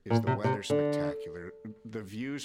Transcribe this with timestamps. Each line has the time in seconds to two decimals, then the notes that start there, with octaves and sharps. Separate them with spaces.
0.10 A#2
0.27 C3
0.44 C3
0.70 D3